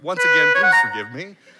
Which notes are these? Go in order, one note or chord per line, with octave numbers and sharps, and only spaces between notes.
B4
C#5
F#5
A#5